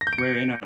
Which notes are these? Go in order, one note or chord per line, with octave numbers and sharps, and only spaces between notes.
A#6
G6
D7
C#7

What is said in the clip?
where in our